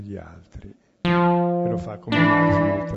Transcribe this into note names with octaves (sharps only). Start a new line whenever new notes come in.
F3
E3 D4